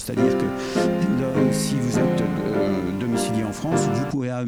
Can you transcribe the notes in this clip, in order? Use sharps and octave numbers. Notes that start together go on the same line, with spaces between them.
C3 G3 C4 F4
F3 G#3 C4 F4
D#3 G#3 C4
D3 F3 G#3 C4
G3 D4 F4
G3 A#3 D4 F4
D3 G3 A#3 F4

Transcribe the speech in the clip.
C'est-à-dire que si vous êtes domicilié en France, vous pouvez